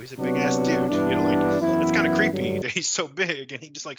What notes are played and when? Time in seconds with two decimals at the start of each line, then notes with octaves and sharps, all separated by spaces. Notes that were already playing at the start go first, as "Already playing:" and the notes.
0.18 C3 F#3 B3 D4 F#4
0.89 G2 E3 B3 D4
1.60 F#2 E3 B3 E4
2.30 G2 D3 F#3